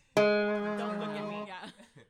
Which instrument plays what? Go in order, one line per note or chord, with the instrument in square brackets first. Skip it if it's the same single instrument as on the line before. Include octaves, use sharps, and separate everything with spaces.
[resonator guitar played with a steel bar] G#3